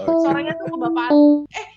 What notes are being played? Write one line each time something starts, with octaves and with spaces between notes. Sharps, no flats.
E4
D4